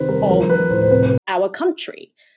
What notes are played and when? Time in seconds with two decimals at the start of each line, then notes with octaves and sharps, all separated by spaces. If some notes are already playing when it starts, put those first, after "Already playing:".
Already playing: C3 D#3 B4 C5
0.09 G3 A#4
0.29 F3 A#4
0.49 F3 B4
0.70 A2 C5
0.83 C5
0.91 C3 B4
1.03 B4